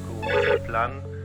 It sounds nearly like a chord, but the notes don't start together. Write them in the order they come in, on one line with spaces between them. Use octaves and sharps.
A5 C#5 B4 G#4 A#4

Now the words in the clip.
¿Cómo es el plan?